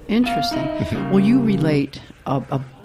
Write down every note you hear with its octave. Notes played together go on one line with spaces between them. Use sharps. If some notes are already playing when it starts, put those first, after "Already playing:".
B3 F5
D#4 E4 D#5
C#3 G3 A#3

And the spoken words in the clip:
Interesting. Well, you relate a, a